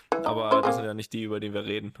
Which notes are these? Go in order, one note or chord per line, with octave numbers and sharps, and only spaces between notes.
E3
D#4
C#4 E4 C5
A#3 C4 G#4